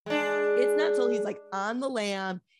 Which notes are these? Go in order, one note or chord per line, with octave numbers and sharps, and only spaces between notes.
G#3 D4